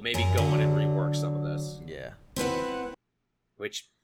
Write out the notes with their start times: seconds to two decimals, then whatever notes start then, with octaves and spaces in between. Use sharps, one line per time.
0.14 F#2 G#4 A#4
0.38 D3 F#3
2.36 C4 E4 B4 F#5